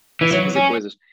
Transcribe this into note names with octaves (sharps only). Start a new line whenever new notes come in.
E3
F#3
C#4